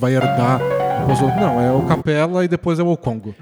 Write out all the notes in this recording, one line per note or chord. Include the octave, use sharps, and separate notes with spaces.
C#2 C#3 F#3 F5
B4
C#5
F#5
G5
E2 B2 G3
G#5
G5
F#5
F5
F#1 E2 C3 F3